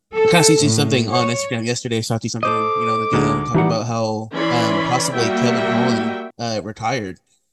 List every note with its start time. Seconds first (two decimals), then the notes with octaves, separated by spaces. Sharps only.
0.14 A4
0.61 A2
1.11 C#5
2.43 A4 C5 D#5 D6
3.13 D2 G#3 D#4
3.54 E3 G3 D#4 F#5
4.33 E3 C#4 D5 B5 C6
5.13 G3 A#3 F#4 E5 G5